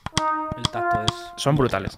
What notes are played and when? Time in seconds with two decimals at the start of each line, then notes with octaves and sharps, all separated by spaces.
0.15 D#4
0.75 F4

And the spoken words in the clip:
El tacto es. son brutales.